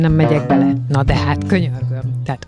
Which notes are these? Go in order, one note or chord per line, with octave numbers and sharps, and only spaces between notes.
G2
A#2
B2
C#3 F#3
B2
A#2
E3
G2
F#2 D3
G2
B2
B2
B2